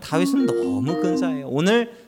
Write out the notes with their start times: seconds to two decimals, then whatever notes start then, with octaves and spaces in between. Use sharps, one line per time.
0.12 C#4
0.37 F4 A#4
0.63 C4
0.88 D#4 A#4 F5
1.13 C4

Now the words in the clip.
다윗은 너무 근사해요. 오늘